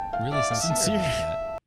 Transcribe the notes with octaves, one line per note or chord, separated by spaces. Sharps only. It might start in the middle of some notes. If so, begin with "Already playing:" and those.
Already playing: G5 A5
F5
D5 E5
F5
E5
A5